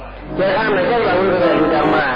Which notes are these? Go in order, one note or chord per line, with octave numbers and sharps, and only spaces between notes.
C#3 F#3 B3 D#4
E3 A3 C4
A#2 G3 B3 D#4 G#4
G#3 C4 E4
D#3 G#3 B3 D4 F#4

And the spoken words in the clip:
ရသမကြောက်ပါဘူးဆိုတဲ့လူတောင်မှ